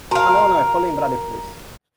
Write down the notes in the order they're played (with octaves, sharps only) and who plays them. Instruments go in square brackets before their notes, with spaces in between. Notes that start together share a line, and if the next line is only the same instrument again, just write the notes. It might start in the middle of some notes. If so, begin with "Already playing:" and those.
[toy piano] F#4 A5 A#5 [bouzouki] A#4 F5